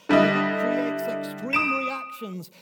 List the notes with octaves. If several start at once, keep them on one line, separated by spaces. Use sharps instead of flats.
D3 G3 E4 D#5
D#6 D7 E7